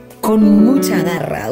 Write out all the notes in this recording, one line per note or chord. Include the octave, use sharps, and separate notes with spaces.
A3
D4
F#3
F#3
F#3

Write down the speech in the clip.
con mucha garra.